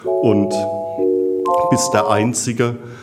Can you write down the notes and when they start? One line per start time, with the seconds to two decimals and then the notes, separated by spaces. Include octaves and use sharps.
0.04 F#4 A4 C#5 E5 G#5
0.51 B4 E5 G#5
0.98 D4 F#4 A#4
1.45 C5 F5 A5 C6
1.92 G#4 C#5 F#5 A#5